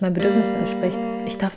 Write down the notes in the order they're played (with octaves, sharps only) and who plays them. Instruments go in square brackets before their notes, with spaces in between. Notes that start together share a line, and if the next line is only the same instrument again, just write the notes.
[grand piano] G3 [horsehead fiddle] A#3
[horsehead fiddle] A#3